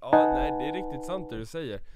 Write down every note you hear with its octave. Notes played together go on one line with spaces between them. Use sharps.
D#4 B4 F#5 G#5 A5